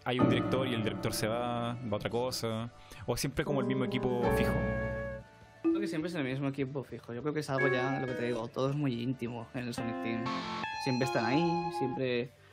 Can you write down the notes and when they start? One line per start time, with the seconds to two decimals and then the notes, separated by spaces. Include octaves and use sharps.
0.19 B1 A2 F3 D4 A4 D#6
3.46 G3 G#3
4.22 B1 F#2 A2 A4 C#5 G5
5.65 E4
7.58 C4 F#4 C#5 G#6 C#7
7.89 G5
8.08 D#4 B4
9.78 C4 F4
10.26 F3 A3
10.64 G#5 A5
11.03 F4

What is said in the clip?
hay un director y el director se va, va a otra cosa. O siempre como el mismo equipo fijo. Creo que siempre es el mismo equipo fijo. Yo creo que es algo ya, lo que te digo, todo es muy íntimo en el Sonic Team. Siempre están ahí, siempre